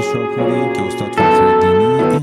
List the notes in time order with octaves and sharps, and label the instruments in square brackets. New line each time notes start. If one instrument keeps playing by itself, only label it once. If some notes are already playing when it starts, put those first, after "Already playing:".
Already playing: [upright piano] A#2 F#3 C#4 [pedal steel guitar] G#4
[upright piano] A#2 F#3 A#3 C#4
[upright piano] F#2 D#3 F#3 B3 E4 [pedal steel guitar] A4
[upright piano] D#3 F#3 B3 E4